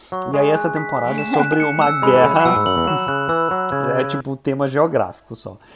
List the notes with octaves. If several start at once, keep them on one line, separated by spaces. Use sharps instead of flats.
F#3 C#6
G#3 G#5
F#6
B6
B6
E7
F#6
C#7
E6
G#3 B5
E3
C#3 B5
B2 E6
G#2
F#2 F#7
E2
F#3 E7
C#3 F#6
E3 E6
F#3 B5
C#3 G#6
G#6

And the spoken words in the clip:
E aí essa temporada é sobre uma Um guerra. né? É tipo tema geográfico só.